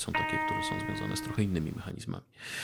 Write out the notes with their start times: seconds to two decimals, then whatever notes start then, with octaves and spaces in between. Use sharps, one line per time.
0.15 D#4 A#5